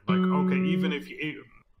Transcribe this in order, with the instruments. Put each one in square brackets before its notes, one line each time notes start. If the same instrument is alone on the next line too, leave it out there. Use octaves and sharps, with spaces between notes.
[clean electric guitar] F#3